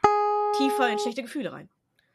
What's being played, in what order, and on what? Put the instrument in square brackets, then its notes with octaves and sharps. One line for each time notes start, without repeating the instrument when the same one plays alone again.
[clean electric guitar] G#4